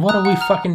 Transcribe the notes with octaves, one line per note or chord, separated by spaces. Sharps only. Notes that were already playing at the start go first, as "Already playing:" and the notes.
A#5 D#6 F#6
F#5
A#5 F6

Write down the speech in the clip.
what are we fucking